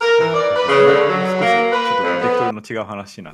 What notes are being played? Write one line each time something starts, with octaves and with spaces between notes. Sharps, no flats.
A#4
E3
D5
B4
C#3
D3
F#3
A#3
B4
F2
B3